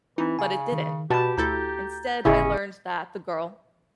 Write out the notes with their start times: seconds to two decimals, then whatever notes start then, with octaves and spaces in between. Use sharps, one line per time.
0.18 E3 C4 D#4 E4
0.39 C#3 G#5
0.72 D#3
1.10 B2 F#4 G4 B4 A5 B5
1.38 D2 E4 A4 A#5 G6 A6
2.25 G1 A2 C#3 C#4 E4 G#4 D#5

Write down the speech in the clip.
But it didn't. Instead, I learned that the girl,